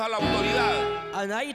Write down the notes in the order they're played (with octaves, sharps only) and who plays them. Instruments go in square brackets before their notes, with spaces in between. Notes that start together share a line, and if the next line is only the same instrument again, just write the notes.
[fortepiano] B1 D4 D#5 [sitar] E3 [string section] G#4 [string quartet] E5 G#5